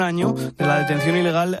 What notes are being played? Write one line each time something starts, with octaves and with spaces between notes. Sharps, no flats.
C3 A#3 E4
F3 C#5 G5
G#4 D5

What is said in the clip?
año de la detención ilegal